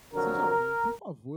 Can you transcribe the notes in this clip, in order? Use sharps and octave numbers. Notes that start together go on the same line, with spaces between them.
F2 D3 F#3 A#4